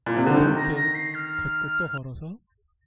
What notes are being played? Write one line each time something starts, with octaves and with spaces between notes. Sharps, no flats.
A#2
C3
D3
D#3 G6
A#6
A#6
C7
F6